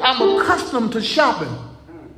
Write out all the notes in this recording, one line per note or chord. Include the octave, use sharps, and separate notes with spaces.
E4 G4 A4 A5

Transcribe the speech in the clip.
I'm accustomed to shopping.